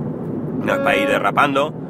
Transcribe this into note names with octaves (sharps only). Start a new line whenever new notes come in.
C#4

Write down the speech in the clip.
no es para ir derrapando,